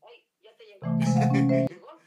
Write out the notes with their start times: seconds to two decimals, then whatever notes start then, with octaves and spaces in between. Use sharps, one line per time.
0.82 C3 E3 A3
1.02 C3 G#3
1.15 F5 F#5
1.30 C#4
1.49 C5 E5